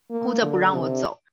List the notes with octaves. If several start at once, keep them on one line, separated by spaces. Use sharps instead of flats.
A#3
D3
C3